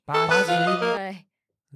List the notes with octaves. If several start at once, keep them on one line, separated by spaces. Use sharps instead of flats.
A4
B4
F4
D#5
A#3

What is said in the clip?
巴西，对。